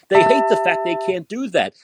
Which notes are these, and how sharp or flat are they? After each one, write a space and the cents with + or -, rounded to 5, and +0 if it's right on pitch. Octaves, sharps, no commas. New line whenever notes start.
G4 +0 E5 +0 A5 +30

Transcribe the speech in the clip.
They hate the fact they can't do that.